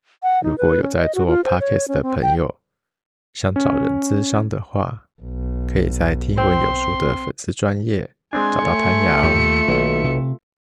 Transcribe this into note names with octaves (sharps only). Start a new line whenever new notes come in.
F#5
D#4
B4
C#4
D#5
F#4
F4
C5
C#5
C#4
C4
G5
C#4
B1
C4 C6
G#3 C4 D4 G#5 C6
A3 A4 C#5 G5 C#7
D#2 F4 G4 E5
B1 D#3 A#3
C3